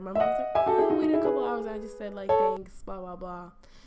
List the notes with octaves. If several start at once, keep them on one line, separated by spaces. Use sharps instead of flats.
E5
D#5 F#5
E5 G#5
F#4 A4
E4 G#4
D#4 F#4
D#4
E4 G#4
G#4 B4
A4 C#5